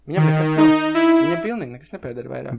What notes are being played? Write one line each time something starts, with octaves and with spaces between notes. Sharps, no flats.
D#3
D#4
E4